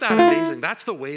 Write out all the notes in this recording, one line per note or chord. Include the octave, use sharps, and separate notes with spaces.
A3
F4
E4